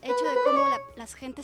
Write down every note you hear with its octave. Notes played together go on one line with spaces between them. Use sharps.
B4
B4
B4
D5
C#5